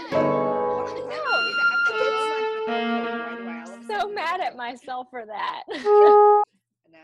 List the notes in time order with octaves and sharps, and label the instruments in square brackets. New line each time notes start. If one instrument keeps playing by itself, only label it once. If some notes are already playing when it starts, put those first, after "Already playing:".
[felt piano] G1 D#4 [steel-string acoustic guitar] G#4 A4 [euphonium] B4 [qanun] C#5
[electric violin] F6
A4
A#3
[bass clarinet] G#4